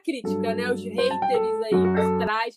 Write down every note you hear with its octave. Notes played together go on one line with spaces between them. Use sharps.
G2 F#3 A4
C5
A5
G5
A4
F#2 F#3 F#4
F#4
A4